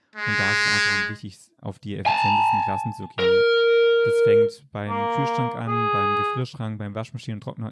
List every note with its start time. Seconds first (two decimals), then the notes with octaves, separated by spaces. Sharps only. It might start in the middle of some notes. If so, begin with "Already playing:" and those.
0.16 G#3
2.06 G#5 A5
3.19 A#4
4.89 A#3
5.67 G#4